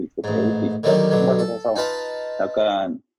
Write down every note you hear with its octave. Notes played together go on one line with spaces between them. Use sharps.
A1 G#2
D3 D#3 F#3 G3 A#3
B2 D3 F#3
A4
D#4 F4 B4 A5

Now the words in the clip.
있고 배울 수 있다고 생각을 해서 약간